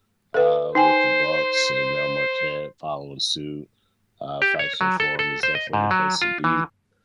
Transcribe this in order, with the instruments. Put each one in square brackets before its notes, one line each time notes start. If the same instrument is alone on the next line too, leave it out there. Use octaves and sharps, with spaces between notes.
[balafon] A4 B4
[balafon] D#4 G5 G#5 [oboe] C5
[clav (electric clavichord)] G4
C#5
F#3
A4
A4
C5
D#5
G#2
F#3
F4
E3